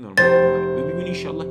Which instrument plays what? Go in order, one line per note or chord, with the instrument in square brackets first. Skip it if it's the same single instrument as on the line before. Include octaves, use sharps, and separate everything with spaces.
[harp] F1 C4 G4 [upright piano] C5 [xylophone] A6